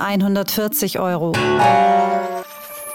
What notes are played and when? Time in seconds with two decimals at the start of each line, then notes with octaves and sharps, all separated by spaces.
1.34 D2 A2 D3 F#4
1.59 F#3 G3 F#4 A#4 F5 G#5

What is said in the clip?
140 Euro.